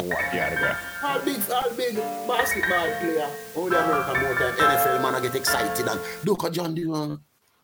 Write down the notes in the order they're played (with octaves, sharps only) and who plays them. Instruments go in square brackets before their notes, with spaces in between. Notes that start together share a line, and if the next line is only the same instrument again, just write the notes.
[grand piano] A#6
[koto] F3 C#4 E4 [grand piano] A6 C#7
[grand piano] A6 C#7
G6
F6 A6
[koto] C#3 E3 G3
G3 A#3 D4 A4
[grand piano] A#6
C#7
G6 A#6
[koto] A#2 F3 A3
[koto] F3 C#4 E4 G4 [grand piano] E6 G6
[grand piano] E6
D6 F6
A6 C#7
F6 A6
[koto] A#2 G3 C#4 F4 A4 [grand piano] E6 G6
[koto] F3 A3 E4 A4 [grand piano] F6 A6